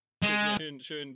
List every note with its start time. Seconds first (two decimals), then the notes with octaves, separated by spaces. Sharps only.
0.23 G#3